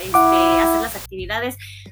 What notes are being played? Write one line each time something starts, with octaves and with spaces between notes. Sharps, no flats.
E4 F#5 D6